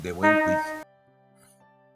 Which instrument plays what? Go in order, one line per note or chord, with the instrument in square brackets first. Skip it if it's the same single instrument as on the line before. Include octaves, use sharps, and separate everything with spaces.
[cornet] D#4